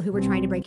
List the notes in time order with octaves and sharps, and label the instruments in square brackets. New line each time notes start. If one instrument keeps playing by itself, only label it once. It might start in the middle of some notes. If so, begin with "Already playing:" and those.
[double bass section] C2 B2 G3 C4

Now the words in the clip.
who were trying to break